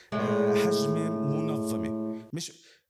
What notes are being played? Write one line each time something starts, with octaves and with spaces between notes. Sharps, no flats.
A2 G#3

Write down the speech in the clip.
آه، هجمة منظمة. مش